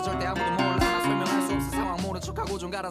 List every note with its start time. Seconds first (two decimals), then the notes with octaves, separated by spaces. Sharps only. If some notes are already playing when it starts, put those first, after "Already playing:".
Already playing: F#4
0.12 C3
0.36 F3 A#3
0.58 C3 F4
0.81 F3 A#3 F4
1.04 C#3
1.27 F#3 C#4
1.49 C#3
1.72 F#3 C#4